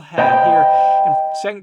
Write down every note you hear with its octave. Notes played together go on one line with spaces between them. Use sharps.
C5 D#5 G5 A#5 B5